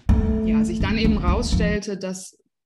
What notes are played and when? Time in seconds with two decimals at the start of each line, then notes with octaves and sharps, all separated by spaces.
0.09 A3
0.80 C4
1.04 A#3
1.28 A3
1.52 F3